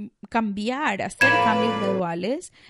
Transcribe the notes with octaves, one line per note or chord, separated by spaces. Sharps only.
F2 A2 A#3 B4 D5 B5 G#6 E7